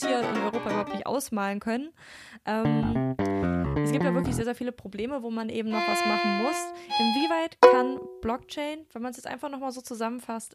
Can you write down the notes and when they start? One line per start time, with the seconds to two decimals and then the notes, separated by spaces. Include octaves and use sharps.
0.02 C#4 F#4 D#5
0.21 A3 B3 E4 G4 A4
0.34 F#3 A#3 C#4 F4 A#4 C5
0.53 B2 D4 G#4
0.69 B2 F3 D4 D#4 B4
0.87 D4 G4
2.65 D3
2.83 G1
2.95 C3
3.19 G2
3.43 F2
3.64 C#2
3.76 D3
4.00 F3
4.24 E1
5.73 F4
6.91 G#5
7.63 F#4 B4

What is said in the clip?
hier in Europa überhaupt nicht ausmalen können. Ähm, es gibt da wirklich sehr, sehr viele Probleme, wo man eben noch was machen muss. Inwieweit kann Blockchain, wenn man es jetzt einfach nochmal so zusammenfasst,